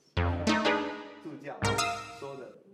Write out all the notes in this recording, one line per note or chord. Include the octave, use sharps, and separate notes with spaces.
F2
A3 D#4
D4 D#4 G#4 B4
C2 G#2 A#4
F5 D#6 E6